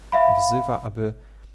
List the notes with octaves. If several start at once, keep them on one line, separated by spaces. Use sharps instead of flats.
E5 F5 B5